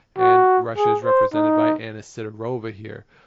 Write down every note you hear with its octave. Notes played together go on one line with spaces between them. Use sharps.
F#4
G#4
C5
D#4